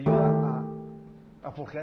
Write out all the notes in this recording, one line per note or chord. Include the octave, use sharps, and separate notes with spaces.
D#3 A3 G4